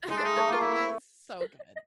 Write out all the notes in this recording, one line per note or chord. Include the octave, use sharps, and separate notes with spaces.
G#3 D#4
D4
A3 D#4
A3
A#3 F4
A3 E4
E4